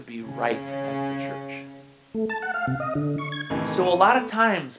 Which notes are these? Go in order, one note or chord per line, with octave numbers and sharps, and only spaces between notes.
C#3 C#4
A3
A5
F#5
F5
C3
D#5
D3
C#6
G#6
F2 A2 C3 D#3 E3
D#7
A3 B3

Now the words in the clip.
be right as the church. And so, a lot of times,